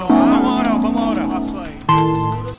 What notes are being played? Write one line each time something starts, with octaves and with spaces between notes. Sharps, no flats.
A3 B3 C#4 D#4
A2 D#3 A5 C6